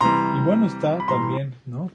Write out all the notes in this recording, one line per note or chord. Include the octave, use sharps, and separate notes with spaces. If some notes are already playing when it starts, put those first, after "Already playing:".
C3 E3 G3 A#5 C6
B5
A2 E3 G3 A#5 C6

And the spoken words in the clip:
y bueno, está también, ¿no?